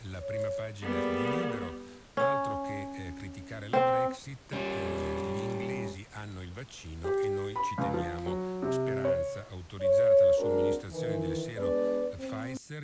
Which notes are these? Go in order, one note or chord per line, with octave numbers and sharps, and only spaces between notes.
C#5
G3 A#3 B3 G#4 D5
C#4
C4
G3 C#4
G4
B5
C#2
F3
F#3
C3
C#5
C#5
G#3 C4 D4 F#4 A#4
D#3 E3
G#3 B3 D4 B4 D5
C4